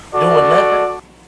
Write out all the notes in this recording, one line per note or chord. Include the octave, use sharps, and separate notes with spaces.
F#4 A4 D5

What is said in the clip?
doing nothing."